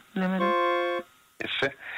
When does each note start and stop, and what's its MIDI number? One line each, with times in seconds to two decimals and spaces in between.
0.39 0.98 65
0.39 0.98 72
0.39 0.98 85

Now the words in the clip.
למה לא? יפה.